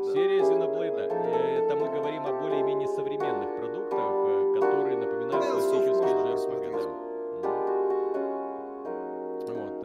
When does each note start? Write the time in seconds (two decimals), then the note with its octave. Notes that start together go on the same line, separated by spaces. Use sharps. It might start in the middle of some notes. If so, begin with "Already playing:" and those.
Already playing: G3 B3 D4
0.16 G4
0.39 A#3 C#4 E4 G#4
1.10 F3 A#3 D#4 A4
1.24 A#4
1.33 A4
1.56 A4
1.80 A3 C4 F4 A4
2.03 A4
2.26 G4
2.50 G#3 C#4 F4
3.20 A#3 D4 F4 F#4
3.91 G3 B3 D4
4.61 A#3 D4 F4 F#4
5.32 G3 C4 E4 F4
6.02 A#3 D#4 F#4
6.73 A#3 D4 F4
7.43 G#3 B3 D4 F4 G4
7.67 F#4
7.90 F#4
8.14 G#3 C#4 F4 F#4
8.85 F#3 A#3 D#4
9.55 A#3 D#4